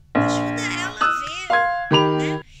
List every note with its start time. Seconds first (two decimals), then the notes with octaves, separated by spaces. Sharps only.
0.15 A#1
1.01 D#6 E6 F#6
1.50 F5 C6 G#6
1.91 D#3 G4 B5 F7